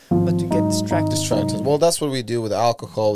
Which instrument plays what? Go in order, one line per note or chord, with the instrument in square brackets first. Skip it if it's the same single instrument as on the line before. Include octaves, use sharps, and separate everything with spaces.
[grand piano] G#1 F3 F4
G#2 F#3 D#4
G#1 D#4
G#2 F#3 D#4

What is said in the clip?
but to get distracted. Distracted. Well, that's what we do with alcohol.